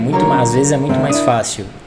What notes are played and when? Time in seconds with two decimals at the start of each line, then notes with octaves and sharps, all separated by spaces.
0.13 C2 D3 F#3 A#3 A#4 C#5
0.89 D2 C3 G#3 C4
1.09 D4 E4 D#6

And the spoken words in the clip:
é muito mais, às vezes é muito mais fácil